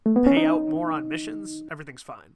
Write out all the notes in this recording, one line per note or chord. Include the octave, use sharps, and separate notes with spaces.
A3
B3
C#4
D#4